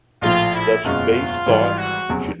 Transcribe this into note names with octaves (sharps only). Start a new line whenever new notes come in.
A#1 A2 F3 F4
E4
F#1 E2 B2 G#3 C#4 F4
G#1 G#2 E3 G3
F#4
F1 E2 C#3 F#3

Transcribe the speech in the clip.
Such base thoughts should